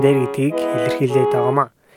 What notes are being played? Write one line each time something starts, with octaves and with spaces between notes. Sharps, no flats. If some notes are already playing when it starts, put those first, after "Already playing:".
Already playing: C#3 F#3 C#4 G#4
G#3 B3 E4 B4 D#5
F#3 C#4 G#4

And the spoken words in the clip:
дээр гэдгийг илэрхийлээд байгаамаа.